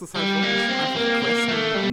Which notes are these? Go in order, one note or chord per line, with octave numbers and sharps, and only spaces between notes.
G3
A#3
C4
A#3
A#3
A3
G3